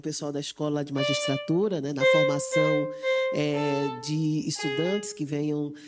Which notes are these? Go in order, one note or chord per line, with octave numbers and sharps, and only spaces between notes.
D5
C5
C5
C5
A4
G#4